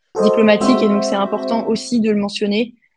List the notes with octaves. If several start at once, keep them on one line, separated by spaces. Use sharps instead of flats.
F#4 A4 C5 D#5
G#3 C4 F#4 C5 E5